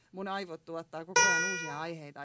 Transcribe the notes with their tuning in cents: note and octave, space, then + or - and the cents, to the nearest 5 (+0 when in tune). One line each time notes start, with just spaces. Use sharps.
B4 -40